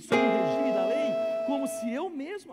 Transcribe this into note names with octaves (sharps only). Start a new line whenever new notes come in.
A#3 C4 G#4 E5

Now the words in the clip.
sob o regime da lei, como se eu mesmo